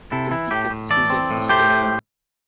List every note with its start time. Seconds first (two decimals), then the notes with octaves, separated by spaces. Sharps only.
0.12 C3 E4 A4
0.31 E3 E4
0.51 A2 G4
0.70 A2
0.90 E3 A4 D5
1.10 C4
1.31 A2
1.49 A3 G4 C5
1.70 A2